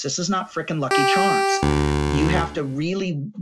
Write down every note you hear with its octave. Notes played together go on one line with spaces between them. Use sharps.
G4
D2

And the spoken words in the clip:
This is not freaking Lucky Charms. You have to really